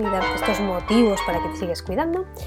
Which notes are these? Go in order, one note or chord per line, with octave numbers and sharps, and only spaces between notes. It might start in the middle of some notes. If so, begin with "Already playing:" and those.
A4 A#5
D#4 B4 F5 F#5 C6
C#5 E5 G5 A5 C6
G#4 C6 C#6
A#5 C#6
D#4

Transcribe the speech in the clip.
y darte estos motivos para que te sigas cuidando.